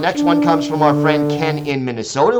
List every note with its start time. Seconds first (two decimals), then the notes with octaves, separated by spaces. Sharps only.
0.16 D4
0.77 D3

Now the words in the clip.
Next one comes from our friend Ken in Minnesota.